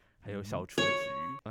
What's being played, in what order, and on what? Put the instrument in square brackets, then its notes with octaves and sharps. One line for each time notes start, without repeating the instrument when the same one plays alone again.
[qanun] C#5